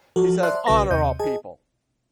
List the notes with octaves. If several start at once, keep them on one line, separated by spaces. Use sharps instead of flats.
F3 F#4 A4
C5 D5 E5 A5 C6 F#6
B1 C#3 F#4 B4 A#6
D#2 C3 D#5 G6
G#4 D#5 G#5 A5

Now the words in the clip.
He says, Honor all people.